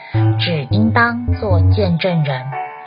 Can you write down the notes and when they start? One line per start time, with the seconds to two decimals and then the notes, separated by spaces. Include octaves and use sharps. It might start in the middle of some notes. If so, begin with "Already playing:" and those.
0.14 A2
0.71 G#2
1.28 F2
1.50 G2
1.56 F#2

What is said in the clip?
只应当做见证人。